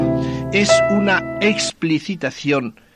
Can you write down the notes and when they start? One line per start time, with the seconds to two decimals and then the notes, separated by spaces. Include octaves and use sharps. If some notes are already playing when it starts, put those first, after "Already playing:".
Already playing: D2 C3 E3 E4
0.69 E5